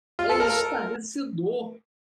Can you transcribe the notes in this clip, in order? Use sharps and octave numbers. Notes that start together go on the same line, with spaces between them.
F4
A4
A#4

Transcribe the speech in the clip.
É estarrecedor.